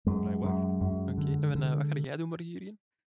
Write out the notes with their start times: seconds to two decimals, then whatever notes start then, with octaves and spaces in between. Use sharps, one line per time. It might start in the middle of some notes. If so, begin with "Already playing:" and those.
0.07 F#2 G#3
0.44 F#2
0.81 F#2
1.18 D3
1.55 D3